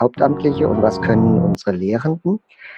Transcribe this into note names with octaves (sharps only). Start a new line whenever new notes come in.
F#1 G3 C#4 F#4
E4 F#4 A#4
C#2 F#2
F#4 G4 E5 G5 A#5 C6
F1 B1 F2 G#2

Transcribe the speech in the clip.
Hauptamtliche und was können unsere Lehrenden.